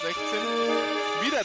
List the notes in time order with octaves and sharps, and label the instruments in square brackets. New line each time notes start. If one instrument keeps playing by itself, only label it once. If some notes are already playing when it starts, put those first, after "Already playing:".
Already playing: [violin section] D5
[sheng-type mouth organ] D#4 G#4
A#3
D#4 G#4
G#4